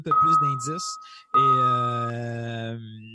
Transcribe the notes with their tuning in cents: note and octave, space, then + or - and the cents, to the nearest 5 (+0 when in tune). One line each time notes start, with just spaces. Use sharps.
D#6 +35
D#6 +20